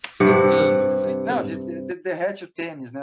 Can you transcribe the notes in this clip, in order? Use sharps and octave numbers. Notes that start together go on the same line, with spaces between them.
G2 C3 F#5